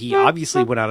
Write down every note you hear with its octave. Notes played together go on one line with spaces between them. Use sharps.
G4
F#4